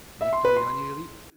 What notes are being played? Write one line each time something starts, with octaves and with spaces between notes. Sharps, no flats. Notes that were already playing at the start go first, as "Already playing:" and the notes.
E5
C6
B4
C6